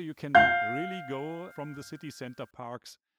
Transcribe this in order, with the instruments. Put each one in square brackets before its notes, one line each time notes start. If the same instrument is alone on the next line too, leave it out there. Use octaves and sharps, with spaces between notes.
[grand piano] F5 G6